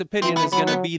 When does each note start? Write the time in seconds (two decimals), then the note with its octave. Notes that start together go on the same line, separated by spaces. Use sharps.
0.21 E3 C4
0.37 B3
0.52 F#3 B3
0.67 B3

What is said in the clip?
opinion is going to be